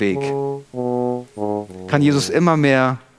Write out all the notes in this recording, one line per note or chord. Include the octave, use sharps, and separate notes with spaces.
C#3
B2
G#2
F#2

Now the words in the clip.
Weg, kann Jesus immer mehr